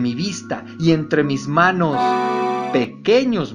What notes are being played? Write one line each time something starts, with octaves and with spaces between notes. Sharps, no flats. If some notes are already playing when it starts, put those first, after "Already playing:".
A3 B3 F#4 E5 D6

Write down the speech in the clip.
mi vista y entre mis manos, pequeños